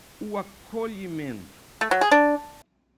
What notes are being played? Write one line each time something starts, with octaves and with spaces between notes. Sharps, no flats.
A3
F#3
G#4
D4